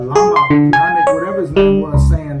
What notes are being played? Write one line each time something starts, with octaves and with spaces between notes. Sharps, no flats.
G#4
C6
D3
G#5
C#5
G3
C#2